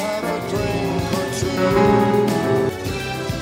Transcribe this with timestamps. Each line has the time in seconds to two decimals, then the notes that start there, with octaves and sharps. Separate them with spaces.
0.22 F3 A#3
0.39 C3
0.56 C3
0.73 F3
0.90 F3
1.08 C3
1.25 B2
1.42 B2
1.57 B2 F#3
1.66 G3
1.76 B2 G#3
1.93 B2
2.10 B2
2.27 E3
2.44 C3